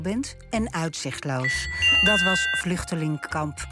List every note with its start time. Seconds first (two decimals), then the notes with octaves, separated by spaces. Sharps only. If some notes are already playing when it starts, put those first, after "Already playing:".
1.44 B6
1.82 F7
2.06 G6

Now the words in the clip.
bent, en uitzichtloos. Dat was vluchtelingkamp